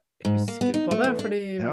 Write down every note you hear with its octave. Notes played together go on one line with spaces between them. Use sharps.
G#2
A#3
B3
D#4
A3
E2
D4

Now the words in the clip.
huske på det. Fordi Ja.